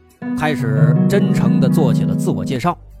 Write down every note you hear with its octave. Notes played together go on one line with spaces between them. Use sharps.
B3
B3
C#3
D#3
F#3
G#3
G#3
B3
C#4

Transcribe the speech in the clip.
开始真诚地做起了自我介绍。